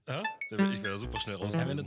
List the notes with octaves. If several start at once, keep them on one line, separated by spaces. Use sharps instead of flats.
A5
C#7
G3
G#6
B1
A5
G#2
E3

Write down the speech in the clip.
ja? Da wär- Ich wäre da super schnell raus Ja, wenn gewesen.